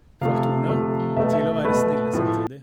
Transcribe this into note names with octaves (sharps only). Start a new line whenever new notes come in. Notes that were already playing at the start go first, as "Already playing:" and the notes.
C3 F3 A3 F5
C3 F3 A3
B2 A3 E5
E5
B2 A3 B4
A2 F3 A3